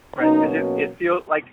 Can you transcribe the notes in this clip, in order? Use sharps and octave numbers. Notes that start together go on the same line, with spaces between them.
B2 F#3 A#3 C#4 D#4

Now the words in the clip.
Right. Because it it feels like.